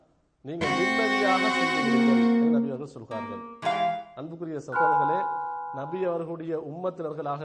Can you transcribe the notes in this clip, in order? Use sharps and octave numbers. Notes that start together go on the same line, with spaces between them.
C4 F#4
A#3
A#3
E3 G#3 G4 A4 F5
B4 G#5 B5 C6 F6 F#6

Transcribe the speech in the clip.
நீங்கள் நிம்மதியாக சென்று விடுங்கள் என்று நபி அவர்கள் சொல்கிறார்கள். அன்புக்குரிய சகோதரர்களே நபி அவர்களுடைய உம்மத்தினர்களாக